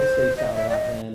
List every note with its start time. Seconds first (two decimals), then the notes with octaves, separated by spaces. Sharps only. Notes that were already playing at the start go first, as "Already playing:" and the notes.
Already playing: C5
0.37 D#5
0.55 E5
0.69 D5
0.74 D#5